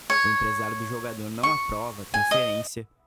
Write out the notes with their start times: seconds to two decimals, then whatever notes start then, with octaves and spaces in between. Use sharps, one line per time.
0.10 C#5
1.43 C#6
2.14 G#5
2.31 D#5